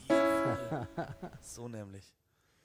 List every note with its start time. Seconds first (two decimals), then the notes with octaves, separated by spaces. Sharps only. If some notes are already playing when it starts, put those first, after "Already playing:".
0.10 C#4 E4